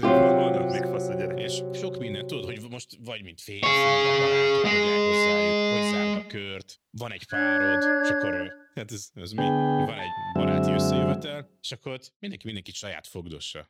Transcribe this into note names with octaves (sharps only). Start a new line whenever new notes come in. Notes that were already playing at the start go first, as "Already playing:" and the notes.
C3 F#3 F4 G4
G#4 C#5
G#3
D4 C#5 F#6 G#6
D3 B3 G#4 G5
A5
F#2 D3 F#3 G#3 C4 E5